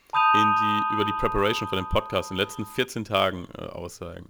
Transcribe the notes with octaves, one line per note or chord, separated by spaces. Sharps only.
A5 B5 D#6 G6 D#7 F7